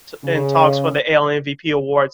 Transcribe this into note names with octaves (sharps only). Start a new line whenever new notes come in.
C#3